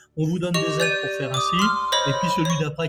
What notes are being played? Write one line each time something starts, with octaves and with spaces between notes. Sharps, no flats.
G4 D#5 C#6 F7
D5 G6 D#7
D6 D#6
C6 F6
C5 C#5 D#5 B5
C#5 C#6